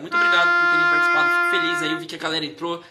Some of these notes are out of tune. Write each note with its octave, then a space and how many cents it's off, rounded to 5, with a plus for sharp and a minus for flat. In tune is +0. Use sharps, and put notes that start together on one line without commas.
F4 -5